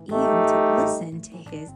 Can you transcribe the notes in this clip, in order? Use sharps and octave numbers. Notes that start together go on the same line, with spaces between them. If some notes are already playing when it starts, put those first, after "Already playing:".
A3 D#4 G4